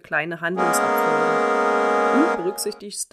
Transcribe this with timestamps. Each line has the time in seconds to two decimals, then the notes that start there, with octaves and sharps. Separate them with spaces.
0.57 G#3 A#3 B3 C#4 G#4 A#4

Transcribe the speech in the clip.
kleine Handlungsabfolgen und berücksichtigst